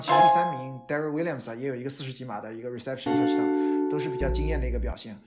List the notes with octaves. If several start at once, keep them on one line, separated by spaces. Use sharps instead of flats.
E4 F4 C5 G#5
D4 F#4 A4 F5
A#1